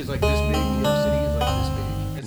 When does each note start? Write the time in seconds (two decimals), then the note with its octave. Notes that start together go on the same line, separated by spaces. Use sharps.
0.23 D2 G#3
0.43 D2
0.54 C4
0.64 G#3
0.85 D3 D4
1.06 D2
1.26 D2
1.41 B3
1.47 G1 C4
1.68 G1
1.89 D#3